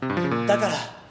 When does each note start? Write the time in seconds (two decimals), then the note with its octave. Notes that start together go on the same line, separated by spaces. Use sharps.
0.02 C3
0.10 G2
0.17 F3
0.24 C#3
0.31 A#2